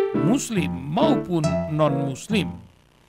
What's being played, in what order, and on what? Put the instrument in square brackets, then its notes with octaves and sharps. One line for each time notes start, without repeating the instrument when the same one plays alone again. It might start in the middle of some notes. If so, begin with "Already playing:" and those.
Already playing: [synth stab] G4 A4
[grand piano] D3 A3 E4
F2
D3 A3 E4
[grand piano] F2 [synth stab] E5
[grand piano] E3 A#3 C#4
F2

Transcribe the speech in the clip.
Muslim maupun non-Muslim.